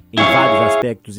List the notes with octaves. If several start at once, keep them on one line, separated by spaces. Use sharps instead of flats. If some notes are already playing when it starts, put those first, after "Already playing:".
E4 G#4 C#5 F5